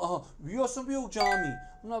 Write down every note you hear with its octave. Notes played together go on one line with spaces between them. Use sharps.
F#5
B6
G6